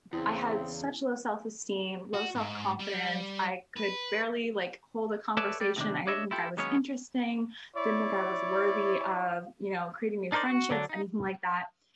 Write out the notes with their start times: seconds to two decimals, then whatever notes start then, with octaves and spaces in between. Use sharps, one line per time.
0.13 E2 C#3 C4 E4
2.13 F#4
2.35 G#2 D#4
2.79 G3
3.77 B4
5.37 A4 B4 C#5 D5 E5 A5
5.60 G3 D5
5.76 A2 C3 D#3 D4
6.07 D4 C#5 D#5 E5
6.31 E4 F4 G4 A4
6.57 D#2 F#3 G#3 B3 C#4 C#5
7.76 E4 C#5 D5
10.32 D4 D#4 A#4 C5 D5
10.46 F#4
10.70 D3 F#3 D4
10.89 D#4